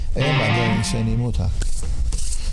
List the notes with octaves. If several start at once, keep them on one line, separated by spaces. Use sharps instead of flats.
C3
D3
F3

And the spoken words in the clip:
أيام بعد الإنسان يموت.